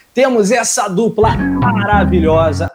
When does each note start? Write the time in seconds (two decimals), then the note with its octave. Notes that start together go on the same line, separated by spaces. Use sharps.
1.22 D1
1.37 F#1 F#3 C4 C#4
1.65 A2 F#3 G3 B3
1.92 D#2 G3 C4
2.29 G1 C3
2.46 F#2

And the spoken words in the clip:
Temos essa dupla maravilhosa.